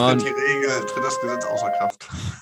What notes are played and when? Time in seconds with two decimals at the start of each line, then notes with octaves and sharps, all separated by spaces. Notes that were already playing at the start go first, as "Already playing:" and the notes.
0.07 G#4
0.63 D5
0.67 C5
1.28 D#5
1.43 D#5
1.58 F5